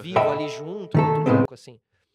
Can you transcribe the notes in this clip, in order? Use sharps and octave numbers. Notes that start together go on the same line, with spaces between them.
A4 D#5 E5 G5 B5
D#3 A3 A4
A2 C#3 F3 G#3 B3 C4